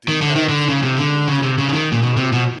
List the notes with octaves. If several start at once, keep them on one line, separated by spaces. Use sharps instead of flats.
D#3
D3
D#3
D3
C#3
C3
D3
C#3
C3
C#3
D3
D#3
A#2
B2
C3
B2